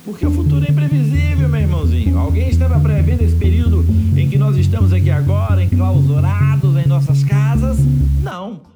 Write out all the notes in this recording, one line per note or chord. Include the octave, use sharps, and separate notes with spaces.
E2 D4
D3
D3
D3
E2
D3
E2
E2
E2 C#4
E2
E2
D3
E2
E2
E2
E2
F#2 A3
C#3
C#3
F#2
F#2
C#3
F#2
F#2
F#2 B3
C#3
F#2
C#3
C#3
C#3
C#3
C#3
C#2 A3
C#3
B3
C#2